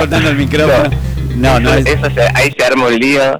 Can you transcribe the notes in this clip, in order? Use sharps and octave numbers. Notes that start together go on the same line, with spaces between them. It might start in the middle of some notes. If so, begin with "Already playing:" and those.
Already playing: E2
B2
E2 F#3
E3
B2
D3
C2 D#3
F3
C3 D#3
D3
C2 D#3
D3
C3
C2
C3